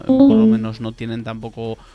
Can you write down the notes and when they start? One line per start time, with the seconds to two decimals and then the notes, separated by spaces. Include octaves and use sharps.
0.09 C4
0.20 C#4
0.30 A3